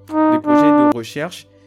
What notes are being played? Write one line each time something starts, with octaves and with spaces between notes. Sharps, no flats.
D#4
D4